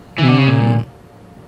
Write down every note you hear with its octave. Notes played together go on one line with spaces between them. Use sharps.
E3
D3
C#3
A#2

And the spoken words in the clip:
Hum.